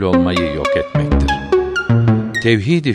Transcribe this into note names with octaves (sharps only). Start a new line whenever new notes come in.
C4
C#5
C#5
D3
C#2
G#5
F#4
F6
A#2
A2
A#6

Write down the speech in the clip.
olmayı yok etmektir. Tevhid-i